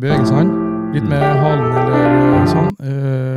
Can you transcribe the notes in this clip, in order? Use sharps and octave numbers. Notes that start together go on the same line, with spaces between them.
A2 F3 G4
G4
G4
A4
A4
G4
D4
F4
G2 D3 F3 G4